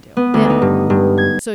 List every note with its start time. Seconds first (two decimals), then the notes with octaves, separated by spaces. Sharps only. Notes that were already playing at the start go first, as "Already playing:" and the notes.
0.17 B3
0.34 D2
0.50 D#4
0.62 G2
0.90 G2
1.18 G#6